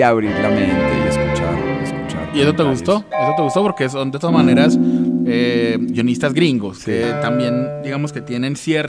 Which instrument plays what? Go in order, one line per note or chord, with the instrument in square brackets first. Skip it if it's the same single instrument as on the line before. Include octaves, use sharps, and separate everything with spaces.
[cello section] D#2 C4 E4 G4 D5
D2 F4 A4 C5
D2 C#3 E3 G4
E3 D#4
[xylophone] C#5 D#5 F#5 G5 C6
[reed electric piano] F3 B3 C4 D4 F4
[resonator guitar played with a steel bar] D3